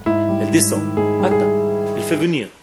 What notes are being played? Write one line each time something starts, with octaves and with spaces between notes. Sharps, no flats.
G#2 E4
G3
G#2
D#3
G#2 G#4
G3
G#4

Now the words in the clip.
Elle descend. Atta. Elle fait venir.